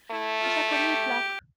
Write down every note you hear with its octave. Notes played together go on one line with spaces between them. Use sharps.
A3 E4
F4
G4